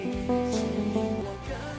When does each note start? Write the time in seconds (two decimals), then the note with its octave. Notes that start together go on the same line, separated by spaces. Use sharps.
0.05 B3
0.29 B3
0.53 A3
0.78 G#3
0.96 A3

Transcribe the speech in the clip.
牵引我更